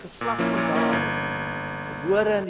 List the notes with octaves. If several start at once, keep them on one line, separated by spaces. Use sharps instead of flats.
A#2
F3 A#3 C#4 E4
A#2
F3 A#3 C#4 E4
G1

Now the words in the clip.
geslag van Dawid, gebore in